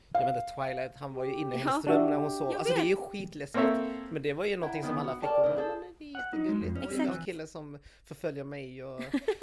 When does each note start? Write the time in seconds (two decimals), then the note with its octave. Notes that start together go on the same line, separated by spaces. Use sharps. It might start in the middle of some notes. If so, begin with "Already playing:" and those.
0.15 F5
1.14 G4
1.87 D4 F#4 G4 E5
3.54 A#3 C4 A4 C#5 E5
4.62 E4 E5 F#5 G5 A#5
4.82 D#3 E3 B3 D#4
5.04 F#4
5.22 A4 A#4 C#5 D5 G5 A5
5.43 D3 A3 D#4 A#4
5.56 G#4 A4 C5
6.15 F#5
6.33 D#4
6.49 G#3
6.61 F2
6.75 C#4
6.92 C4
7.08 E3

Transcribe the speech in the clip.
Jag vet inte, Twilight, han var ju inne i Ja. hennes rum när hon sov, Jag alltså det är ju skitläskigt Men det var ju någonting som alla flickor bara, "Ja, men det är jättegulligt, Oj, jag vill ha en kille som förföljer mig och